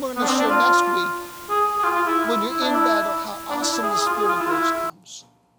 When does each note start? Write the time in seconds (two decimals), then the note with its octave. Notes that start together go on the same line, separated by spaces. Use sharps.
0.16 B3
0.23 D4
0.28 C4
0.39 D4
0.50 F4
1.50 G#4
1.79 G#4
1.84 F4
1.95 F4
2.06 E4
2.50 E4
2.62 D4
2.74 E4
3.50 D4
3.62 E4
3.72 E4
3.83 G#4
3.94 G#4
4.06 F4
4.18 G#4
4.29 F4
4.40 E4
4.46 F4
4.50 E4